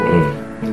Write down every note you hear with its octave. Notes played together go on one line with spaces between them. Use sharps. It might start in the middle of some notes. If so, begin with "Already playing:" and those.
Already playing: B4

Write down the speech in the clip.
あの